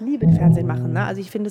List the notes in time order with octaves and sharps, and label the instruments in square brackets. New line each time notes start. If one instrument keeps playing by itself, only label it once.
[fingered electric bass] E3
G#2
E3
B2